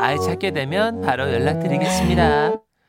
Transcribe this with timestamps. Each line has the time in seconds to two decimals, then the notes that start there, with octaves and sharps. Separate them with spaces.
0.11 F#2
0.37 F#2
0.62 F#2
0.87 F#2
1.13 F#2
1.40 E3
1.65 F#3
1.91 D#2
2.17 A3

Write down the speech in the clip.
아이 찾게 되면 바로 연락드리겠습니다.